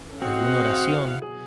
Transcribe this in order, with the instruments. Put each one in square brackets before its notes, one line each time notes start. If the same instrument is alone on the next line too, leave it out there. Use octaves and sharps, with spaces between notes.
[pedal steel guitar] C4 [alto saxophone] F#4 [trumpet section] C5 D#5 [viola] F5 F#5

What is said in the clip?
Alguna oración,